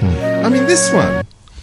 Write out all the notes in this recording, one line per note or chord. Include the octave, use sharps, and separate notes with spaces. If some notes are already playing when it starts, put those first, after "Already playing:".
Already playing: A#2 F#3 C#4 F#4 A#4
D#5
C#5